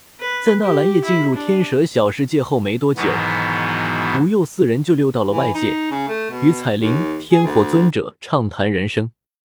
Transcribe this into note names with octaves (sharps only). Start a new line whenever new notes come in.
B4
G4
E4
D4
G#2 B2 D#3 E3 F#3 B3
E3
D#4
C#3
A3
B2
D#2
G#4
D2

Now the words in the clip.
在纳兰叶进入天蛇小世界后没多久，吴佑四人就溜到了外界，与彩铃、天火尊者畅谈人生。